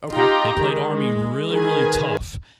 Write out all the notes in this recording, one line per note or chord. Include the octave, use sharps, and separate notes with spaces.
D#4 F4 G4 G5 A#5
D#3 G#3
G#3
D#3 G#4 B4 G#5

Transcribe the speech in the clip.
Okay. They played Army really, really tough.